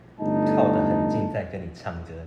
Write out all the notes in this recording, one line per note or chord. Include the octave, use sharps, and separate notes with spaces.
G1 A3 D#4 A5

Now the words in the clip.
靠得很近在跟你唱歌，